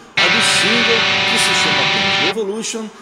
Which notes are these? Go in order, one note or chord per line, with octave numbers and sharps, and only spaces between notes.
F#3 G3